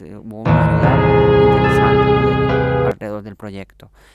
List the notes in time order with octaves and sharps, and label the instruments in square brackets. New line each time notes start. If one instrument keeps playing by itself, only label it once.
[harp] A1 D#2
[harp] C2 [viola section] G#4
[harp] A4
G4 B4 F5